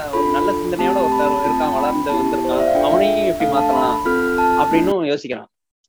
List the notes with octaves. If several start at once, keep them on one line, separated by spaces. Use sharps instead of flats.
D4 F4 A4 B5
A3 C4 G4 A5
A5
B5
A3 C4 F4 A5
G5
B5
B3 E4 G4 A5
C5
D5
E5
F5
D4 F4 A4 G5
E5
A3 D4 A4 F5
A5
B5
C4 F4 A4 F6
F6
A5
A3 D4 F4